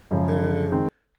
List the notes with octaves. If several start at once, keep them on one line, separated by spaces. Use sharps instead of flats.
F#2 C#3 F3 G#3
D#3 G#3 C4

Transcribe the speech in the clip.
øh,